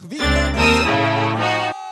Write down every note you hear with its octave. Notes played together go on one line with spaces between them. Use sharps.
C#2 C4 D4 A6
D#2 C4 A#4 A5 D#6 E6
A2 C#3 A3 E4
F3 D#4 F#4